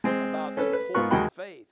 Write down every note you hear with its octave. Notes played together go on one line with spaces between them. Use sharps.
G#3 C4
C#4 A4 B4
B4
G#2 B3 F4 A#4 C#6 F#6
D#2 G#3 F#4 G5 B5 F#6